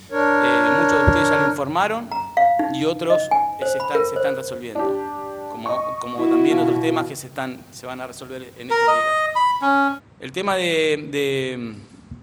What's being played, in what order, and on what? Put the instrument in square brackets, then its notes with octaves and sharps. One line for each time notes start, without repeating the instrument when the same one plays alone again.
[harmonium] D4 A#4 C#5
[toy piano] A#5
F5
D#4
D#5
G#5
C5
B5
A#4
C5
[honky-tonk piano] D4 G4
D#5 C#6
[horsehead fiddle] E4 F#4
[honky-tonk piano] B2 F4
[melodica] A#4
D#5
B5
C#4